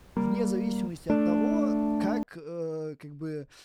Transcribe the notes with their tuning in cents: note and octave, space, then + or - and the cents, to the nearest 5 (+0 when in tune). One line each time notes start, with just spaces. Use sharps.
G3 +0 A#3 +0
A3 +0 D4 +0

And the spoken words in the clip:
вне зависимости от того, как э, как бы